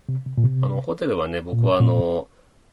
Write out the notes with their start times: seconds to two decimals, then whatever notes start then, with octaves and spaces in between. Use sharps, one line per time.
0.09 C3
0.26 C3
0.38 A#2
0.44 C3
1.53 A#2
1.80 A#2